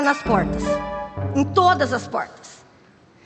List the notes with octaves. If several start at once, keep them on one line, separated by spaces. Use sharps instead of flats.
D6 A#6 D#7 E7
A1 D#2 G3 A3 D4
D5 G#5 B5
G2 C#3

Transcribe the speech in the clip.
nas portas. Em todas as portas.